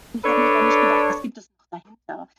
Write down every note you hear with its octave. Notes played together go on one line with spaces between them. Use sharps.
D4 A4 B4 C#5 D5